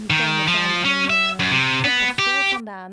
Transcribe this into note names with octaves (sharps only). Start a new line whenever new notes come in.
D#3
F3
C#4
E5
F#2
C3
B3
G4